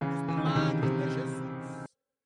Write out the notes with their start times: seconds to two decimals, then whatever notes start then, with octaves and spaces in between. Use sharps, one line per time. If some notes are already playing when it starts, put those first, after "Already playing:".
0.01 C#3 E3
0.28 E3
0.37 D#3
0.46 C#3 E3
0.55 C3 D#3
0.83 C3